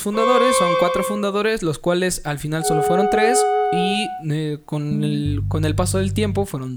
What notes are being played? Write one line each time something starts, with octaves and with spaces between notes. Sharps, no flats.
C5 C#6 D6
G#4 F#5
G#3
G1